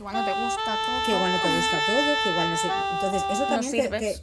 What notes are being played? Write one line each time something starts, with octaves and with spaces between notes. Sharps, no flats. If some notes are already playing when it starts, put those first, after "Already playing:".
G4
A4
G4
G4